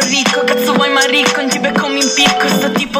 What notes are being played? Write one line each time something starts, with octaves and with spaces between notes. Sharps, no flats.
G5
B4
B4
B4
E5
B4
G5
E5
F#5
A4
A4
C5
F#5
A4
C5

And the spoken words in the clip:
ricco. Cazzo vuoi ma ricco, non ti becco mi impicco. Sto tipo